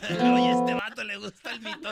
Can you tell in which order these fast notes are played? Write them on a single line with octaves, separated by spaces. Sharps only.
F3 A3 B3